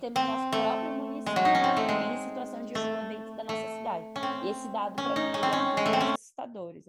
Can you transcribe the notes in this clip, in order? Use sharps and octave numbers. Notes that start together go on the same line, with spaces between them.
C4
A3
G#3
F#3
D#4
C#4
C4
A3
G#3
A3
A3
C#4
C4
C#4
D#4
C#4
C4
C#4
G#3
A3
C4
C#4